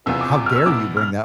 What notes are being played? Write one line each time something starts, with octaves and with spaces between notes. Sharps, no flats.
E2 C3 E3 B3 F4 E6
D6
D6
F6
E6
B2 B3 E4 D6
F6